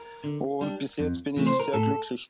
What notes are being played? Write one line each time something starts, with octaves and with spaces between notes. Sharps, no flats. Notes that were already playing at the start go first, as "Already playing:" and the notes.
Already playing: A#4
D3
G3 D4
F2
C3 E3 A3
C5
A#4
A2 A4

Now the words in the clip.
und bis jetzt bin ich sehr glücklich,